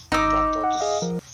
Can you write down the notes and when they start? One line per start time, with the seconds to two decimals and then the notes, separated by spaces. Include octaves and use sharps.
0.12 G#1 D#4 D6 E6 A#6
0.64 F#5
0.80 G#4 D#5 F5
1.02 F3 A#4